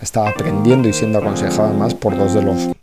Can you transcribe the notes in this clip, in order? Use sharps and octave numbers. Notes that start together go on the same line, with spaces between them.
C5
D#3 A#3 D5
A#4
C5
D3 F3 G#3 C4
F3 C4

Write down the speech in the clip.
estaba aprendiendo y siendo aconsejado además por dos de los,